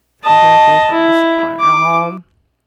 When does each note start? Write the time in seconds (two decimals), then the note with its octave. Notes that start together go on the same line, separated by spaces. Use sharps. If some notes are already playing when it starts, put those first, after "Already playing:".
0.24 D#5 A5
0.91 E4
1.60 D6